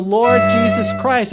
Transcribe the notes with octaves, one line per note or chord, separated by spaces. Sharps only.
G2 E5